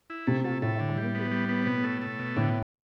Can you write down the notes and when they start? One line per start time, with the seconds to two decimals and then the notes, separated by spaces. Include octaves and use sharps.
0.10 E4
0.27 C3 A3
0.44 A3
0.62 A2 A3
0.80 D3
0.97 G3
1.15 B3
1.31 G3
1.49 B3
1.66 B2
1.84 A3
2.02 A3
2.19 B2
2.36 A2 D3